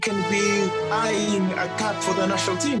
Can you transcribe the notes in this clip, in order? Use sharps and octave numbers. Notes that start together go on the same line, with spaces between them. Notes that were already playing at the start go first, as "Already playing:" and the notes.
Already playing: A4
A2 E3
G#2 D#3
F#2 D#3 D#4
G#2 E3 E4
A2 E3 F#4
A2 E3 E4
A2 E3
A2 E3 E4